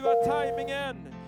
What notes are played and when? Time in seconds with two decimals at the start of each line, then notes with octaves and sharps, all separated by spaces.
0.05 A#4 F5